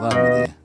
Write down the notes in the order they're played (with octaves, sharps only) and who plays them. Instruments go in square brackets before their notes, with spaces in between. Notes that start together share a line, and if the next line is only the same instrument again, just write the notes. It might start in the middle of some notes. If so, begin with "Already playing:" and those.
Already playing: [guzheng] D4 F4
[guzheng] B2 [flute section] D#5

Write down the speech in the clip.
var mı diye